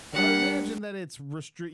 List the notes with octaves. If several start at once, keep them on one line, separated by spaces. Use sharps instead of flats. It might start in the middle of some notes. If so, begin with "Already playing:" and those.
G3 D4 G4 A#4 F#5